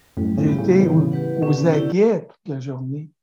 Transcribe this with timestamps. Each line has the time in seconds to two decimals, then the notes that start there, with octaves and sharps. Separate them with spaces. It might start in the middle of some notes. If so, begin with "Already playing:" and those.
0.17 F#2 A2 G3
0.37 A2 C#3
0.48 B3 E4 G4 C#5
0.58 A2 C#3
0.79 C#3 E3 E4
1.12 G4 B4 F#5
1.42 B2 D3 C#4
1.73 E4 G4 D5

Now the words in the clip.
j'ai été aux, aguets toute la journée.